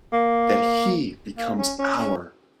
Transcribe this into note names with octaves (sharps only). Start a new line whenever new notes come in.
A#3
A#3
C#4
C#4
C#4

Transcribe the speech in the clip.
that He becomes our